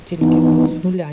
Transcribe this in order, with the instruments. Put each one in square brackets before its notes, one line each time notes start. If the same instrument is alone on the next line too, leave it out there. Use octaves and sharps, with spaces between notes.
[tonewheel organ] E3 B3 D#4